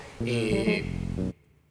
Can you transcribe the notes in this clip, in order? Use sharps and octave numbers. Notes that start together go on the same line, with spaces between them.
A#2
A#1 G3
F3 F#3 G#3 A3
F1
B1 F#2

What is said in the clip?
eh,